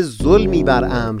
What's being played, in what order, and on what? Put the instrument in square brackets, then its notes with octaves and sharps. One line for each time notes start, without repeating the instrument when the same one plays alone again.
[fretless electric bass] F#1 [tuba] F#2